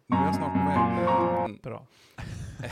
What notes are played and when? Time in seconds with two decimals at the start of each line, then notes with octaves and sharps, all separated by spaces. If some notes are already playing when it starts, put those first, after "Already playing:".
0.12 F#2 A#5 C#6
0.33 F#2
0.55 F#2
0.76 A#2 G#5 C6
0.97 F3
1.07 A#5 C#6
1.18 F3